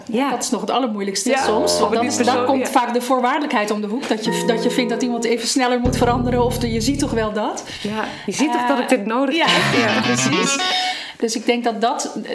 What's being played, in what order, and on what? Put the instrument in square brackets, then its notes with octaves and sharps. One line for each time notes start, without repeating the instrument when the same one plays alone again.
[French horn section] F2
G#2
[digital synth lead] F3 [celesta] F4 A#5 A#6 [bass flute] G#4 [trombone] B4
[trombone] A#3
[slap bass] D1 F#2
[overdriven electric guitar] F3
C#2
A#2
A2
B2
C3
F#3
C#4
F#4
F#5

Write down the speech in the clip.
Ja. Dat is nog het allermoeilijkste Ja, soms. Want dat is, komt vaak de voorwaardelijkheid om de hoek. Dat je, dat je vindt dat iemand even sneller moet veranderen. Of de, je ziet toch wel dat. Ja, je ziet toch Eh, dat ik dit nodig heb? Ja, precies. Dus ik denk dat dat,